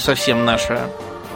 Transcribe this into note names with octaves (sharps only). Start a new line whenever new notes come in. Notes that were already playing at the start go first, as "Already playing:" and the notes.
D5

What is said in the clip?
совсем наша